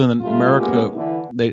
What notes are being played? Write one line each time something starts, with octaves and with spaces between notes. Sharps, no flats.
C#3 G3 A3 F4
G#3 A#3 B3 C#4 F#4 G4
D3 E3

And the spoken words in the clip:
and America they